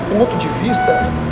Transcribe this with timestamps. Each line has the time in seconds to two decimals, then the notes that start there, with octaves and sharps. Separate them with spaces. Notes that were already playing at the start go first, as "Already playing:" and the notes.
0.24 A4
0.69 F#5